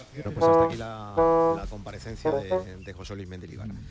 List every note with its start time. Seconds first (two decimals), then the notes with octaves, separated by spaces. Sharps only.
0.41 E3
1.17 E3
2.25 D#3
2.32 C#3
2.51 F#3